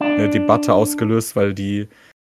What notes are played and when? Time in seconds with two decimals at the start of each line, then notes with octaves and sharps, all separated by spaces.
0.01 D4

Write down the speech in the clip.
eine Debatte ausgelöst, weil die